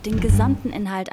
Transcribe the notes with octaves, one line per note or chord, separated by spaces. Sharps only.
G2
F3
A3
G2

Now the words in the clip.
den gesamten Inhalt